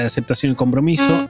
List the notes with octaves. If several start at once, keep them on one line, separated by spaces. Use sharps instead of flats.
C#4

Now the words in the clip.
de aceptación y compromiso